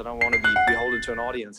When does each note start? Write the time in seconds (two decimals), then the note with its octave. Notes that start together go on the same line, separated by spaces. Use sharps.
0.21 C7
0.33 C7
0.44 F#6
0.56 F#5
0.67 A6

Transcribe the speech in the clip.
I don't want to be beholden to an audience.